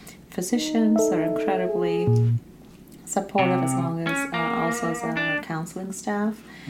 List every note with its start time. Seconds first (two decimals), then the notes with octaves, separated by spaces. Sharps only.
0.54 D#4
0.96 A4 E5
1.67 G#4
2.07 A#2
3.39 C3
4.07 C#4
4.34 A#3
5.17 D4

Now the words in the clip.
physicians are incredibly supportive as long as uh, also as our counseling staff.